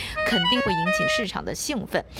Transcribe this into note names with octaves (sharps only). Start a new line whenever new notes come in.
D#5
F#5
B5
C#5
A5
D#5
D#5